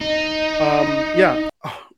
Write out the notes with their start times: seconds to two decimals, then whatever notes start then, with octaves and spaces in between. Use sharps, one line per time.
0.01 D#4